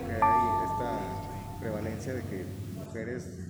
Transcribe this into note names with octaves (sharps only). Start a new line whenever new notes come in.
A5 D6